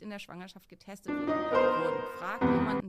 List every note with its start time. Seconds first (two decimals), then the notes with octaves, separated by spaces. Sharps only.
1.08 D4
1.27 D#4 D#5
1.51 B3 A#4 C5
2.41 E2 C3 B3